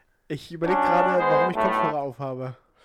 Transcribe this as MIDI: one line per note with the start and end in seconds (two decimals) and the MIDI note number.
0.65 1.15 54
0.65 1.15 61
0.65 1.15 62
1.15 1.47 56
1.15 1.47 59
1.15 1.47 72
1.53 1.91 35
1.53 1.91 45
1.53 1.91 57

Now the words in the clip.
Ich überlege gerade, warum ich Kopfhörer aufhabe.